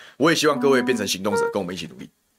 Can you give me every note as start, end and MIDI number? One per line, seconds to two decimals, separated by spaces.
0.52 1.15 59
1.32 1.48 70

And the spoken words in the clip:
我也希望各位变成行动者，跟我们一起努力。